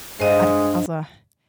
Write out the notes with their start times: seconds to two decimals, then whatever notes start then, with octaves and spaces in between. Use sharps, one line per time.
0.20 G2 G#3 C5 D#5 F5